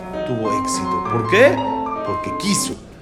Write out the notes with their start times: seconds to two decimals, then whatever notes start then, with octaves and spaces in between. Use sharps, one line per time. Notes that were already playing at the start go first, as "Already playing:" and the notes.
Already playing: F#3
0.13 D#4
0.44 C4 C6
0.64 C6
0.74 F#3
0.84 C6
1.05 A2 D6
1.25 C6
1.35 C4
1.46 A#5
1.57 A#5
1.65 A3 A5
1.86 D6
1.96 D#4
2.06 C6
2.25 D3 C6
2.46 C6
2.57 C4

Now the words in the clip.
tuvo éxito. ¿Por qué? Porque quiso,